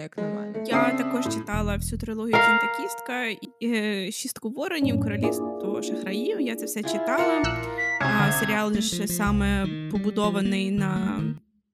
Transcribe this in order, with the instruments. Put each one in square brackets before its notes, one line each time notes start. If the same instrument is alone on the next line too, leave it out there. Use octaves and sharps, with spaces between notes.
[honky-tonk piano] G#3
A3
C#3 C4 D4 E5 D#6 C7
A2
[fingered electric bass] E1
[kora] A#4 F5
[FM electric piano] F#2 A2 C#4 D4
A#3 D4 E4 F4 G#4 D5
[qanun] E4 F4 G#4
[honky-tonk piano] F4 A#4 [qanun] D5 F#5 A5 [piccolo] C#7
[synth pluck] A#1 E6 F#6
[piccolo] B6
[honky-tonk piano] C2 C3 [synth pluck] C#4 [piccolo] G#6
[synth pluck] D3
[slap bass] A3
F3
F3
C2
D#3
G3
F3
A#3
D#3
A3
D#3